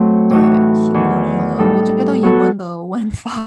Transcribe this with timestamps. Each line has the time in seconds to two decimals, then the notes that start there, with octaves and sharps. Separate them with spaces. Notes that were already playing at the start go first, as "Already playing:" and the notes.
Already playing: F#3 A3 C4
0.31 A2 E3 A3 D#4 F#4
0.94 E2 D#3 F#3
1.58 A2 G3 D#4 A4
2.23 F#3 B3 F#4 A4